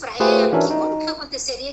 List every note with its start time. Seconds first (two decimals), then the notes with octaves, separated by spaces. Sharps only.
0.20 A3 F4 G4 G#4 B4 C5
0.53 E3 C#4 D4 F#4 A#4 E5
0.70 D#4